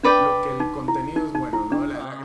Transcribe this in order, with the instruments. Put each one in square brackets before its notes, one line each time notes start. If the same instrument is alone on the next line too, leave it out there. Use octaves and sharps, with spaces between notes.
[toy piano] D4 [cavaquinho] B4 D5 G5
[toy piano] D#4
E4
D#4
D#4
E4
D4